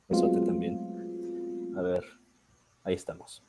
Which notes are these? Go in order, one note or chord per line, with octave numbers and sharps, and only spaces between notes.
F#3 G#3 A3 B3 C4 F4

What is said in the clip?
Besote también. A ver. Ahí estamos.